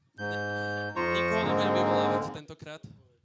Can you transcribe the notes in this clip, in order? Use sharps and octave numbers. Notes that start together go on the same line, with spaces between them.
G#2 G6
F2 F3 F4 C5 A#5 C#6
G#2 D3 G#3 A#3 C4